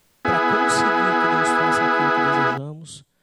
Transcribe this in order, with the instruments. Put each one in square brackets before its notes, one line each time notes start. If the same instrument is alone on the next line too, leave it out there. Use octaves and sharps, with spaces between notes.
[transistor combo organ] B3 E4 G#4